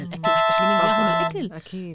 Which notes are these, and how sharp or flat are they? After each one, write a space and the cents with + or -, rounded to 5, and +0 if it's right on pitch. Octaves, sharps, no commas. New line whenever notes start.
E5 -5 A5 +0 C6 -10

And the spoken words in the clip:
الأكل راح تحرمين من طبعاً، الأكل. أكيد.